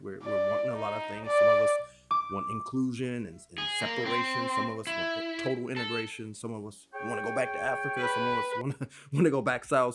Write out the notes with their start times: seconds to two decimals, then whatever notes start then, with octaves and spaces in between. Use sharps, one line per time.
0.23 D5
0.74 D#4
1.26 D5
2.11 D6
3.58 G#4
3.82 A#3
4.06 C4
4.87 E4
5.77 A4
6.94 G#4 C#5 G5
7.99 B4